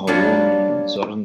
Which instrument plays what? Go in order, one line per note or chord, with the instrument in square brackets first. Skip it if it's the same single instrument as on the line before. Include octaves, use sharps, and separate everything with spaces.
[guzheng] F#3 G3 A#3 D4 F4 F#4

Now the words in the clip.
gewoon zorgen